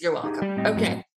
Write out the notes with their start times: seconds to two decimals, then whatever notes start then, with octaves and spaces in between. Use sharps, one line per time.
0.24 D#4 G4 G#4
0.42 G3 D5
0.56 A2 C4 D#5
0.76 G2 F#3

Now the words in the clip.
You're welcome. Okay.